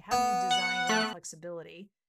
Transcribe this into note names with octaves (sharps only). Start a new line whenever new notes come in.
B3
F#5
A3 F#6